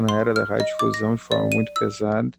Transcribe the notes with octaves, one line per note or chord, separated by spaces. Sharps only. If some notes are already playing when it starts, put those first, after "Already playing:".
C6
F6
D#5
D6
A#6
D5
D#7
E6